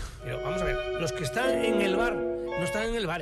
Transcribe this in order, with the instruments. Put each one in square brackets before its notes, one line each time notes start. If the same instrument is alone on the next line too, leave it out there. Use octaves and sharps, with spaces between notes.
[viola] F#4 D#5
[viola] A#3 C#4 [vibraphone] F4 B4 E5
[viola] C#5 [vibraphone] A5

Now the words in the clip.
Pero vamos a ver, los que están en el bar no están en el bar,